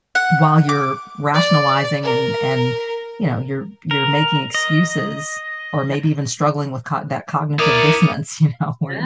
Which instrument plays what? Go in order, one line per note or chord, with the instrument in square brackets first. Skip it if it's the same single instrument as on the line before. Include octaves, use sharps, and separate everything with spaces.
[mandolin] F#5
D6
[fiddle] D5
A#4
[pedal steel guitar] A#4
D#5
[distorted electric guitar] E4 D5 [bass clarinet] A#4 [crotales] D6 D#6 D#7
[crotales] C#7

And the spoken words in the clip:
while you're rationalizing and and you know you're you're making excuses or maybe even struggling with co- that cognitive dissonance you know where yes.